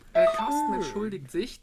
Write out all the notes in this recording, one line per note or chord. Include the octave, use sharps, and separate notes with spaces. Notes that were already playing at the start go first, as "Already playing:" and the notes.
E5
D#6
A5